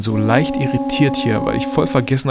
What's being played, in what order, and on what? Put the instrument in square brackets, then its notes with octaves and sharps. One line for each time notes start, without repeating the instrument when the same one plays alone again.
[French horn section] C4 C#4